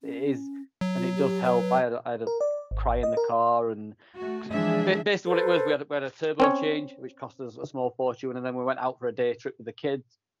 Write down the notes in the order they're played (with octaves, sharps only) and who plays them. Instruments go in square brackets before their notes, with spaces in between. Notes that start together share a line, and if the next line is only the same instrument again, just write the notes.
[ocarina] C#4
[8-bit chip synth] F#3
[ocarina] F4
G4
B4
[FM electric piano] A#4
D5
G#1
D#5
A#4
[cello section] A3 F#4
E3 F3 G#3 D4 G#4 E5
[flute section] A4 B4 C5
[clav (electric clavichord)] C4 C#4 C#5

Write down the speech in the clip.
It is and it does help. I had a, I had a cry in the car and basically what it was we had, we had a turbo change which cost us a small fortune and then we went out for a day trip with the kids